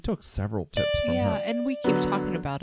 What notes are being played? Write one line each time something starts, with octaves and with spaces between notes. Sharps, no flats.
D5
D3 F#3 B3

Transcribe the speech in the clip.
took several tips from yeah, her. and we keep talking about